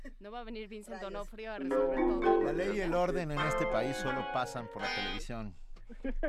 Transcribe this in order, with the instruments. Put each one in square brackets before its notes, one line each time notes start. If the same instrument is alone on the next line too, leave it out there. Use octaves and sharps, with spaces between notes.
[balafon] D4 G#4 C5
C4 D#4 F4 G5
F4 G4 A4 C#5 G5 C6
D#4
[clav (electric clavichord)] F3 A3 [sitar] C5 [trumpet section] C6
[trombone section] C4 D#4 F#4 [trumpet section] F#5 G#5
[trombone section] E2 [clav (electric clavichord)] C#4
[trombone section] A#4
[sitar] G#3 B3 [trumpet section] G#4 F#5 G5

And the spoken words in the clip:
No va a venir Vincent Rayos. Donofrio a resolver No, todo. no, en no, La ley y el orden en este país solo pasan por la televisión.